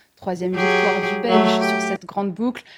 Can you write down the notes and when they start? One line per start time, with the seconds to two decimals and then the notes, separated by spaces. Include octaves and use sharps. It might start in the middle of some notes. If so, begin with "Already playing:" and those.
0.54 F#3 G4 G#4
1.29 F#3 A3
1.60 G4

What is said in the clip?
Troisième victoire du Belge sur cette grande boucle.